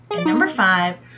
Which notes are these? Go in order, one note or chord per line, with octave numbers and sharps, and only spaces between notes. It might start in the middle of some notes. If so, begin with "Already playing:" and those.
G#4
D5
D#4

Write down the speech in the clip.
And number five,